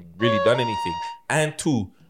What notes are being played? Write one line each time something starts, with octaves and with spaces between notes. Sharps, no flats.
C#5
A#5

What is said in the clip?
really done anything. And two,